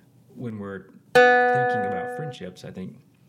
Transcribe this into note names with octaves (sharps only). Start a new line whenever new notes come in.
B3